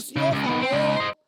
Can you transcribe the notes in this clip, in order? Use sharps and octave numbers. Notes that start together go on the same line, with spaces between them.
C#3
C#2
D#3 B3
C4
C#2
C5 D#5